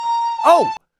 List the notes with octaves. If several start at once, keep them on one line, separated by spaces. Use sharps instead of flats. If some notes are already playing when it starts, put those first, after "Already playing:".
Already playing: A#5
A5